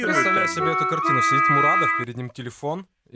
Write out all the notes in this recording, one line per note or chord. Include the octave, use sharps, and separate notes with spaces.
D#4 F#6
E4 E6
F#4
C#6
E4 D#6